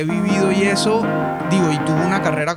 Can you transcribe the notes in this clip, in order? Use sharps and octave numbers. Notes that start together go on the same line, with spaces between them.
G#2
D#3 C4 F4
G#2
D#3 C4 F4
G#2
D#3 C4 F4
D#2
D#3 C4
D#2
D#3 C4
D#2
D#3 C4